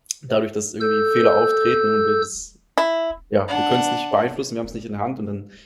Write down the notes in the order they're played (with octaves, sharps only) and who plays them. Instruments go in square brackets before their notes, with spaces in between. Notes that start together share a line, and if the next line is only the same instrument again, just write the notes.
[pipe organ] A4 E6 G6
[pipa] E4
[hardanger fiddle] D4 F#5